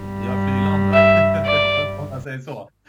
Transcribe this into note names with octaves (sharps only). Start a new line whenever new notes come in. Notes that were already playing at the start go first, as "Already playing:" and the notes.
Already playing: G2 G3
E5
D5